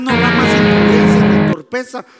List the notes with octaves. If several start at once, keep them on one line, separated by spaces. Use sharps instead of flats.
F2 A#3
D#3
G#3
F2
D#3
F2
D#3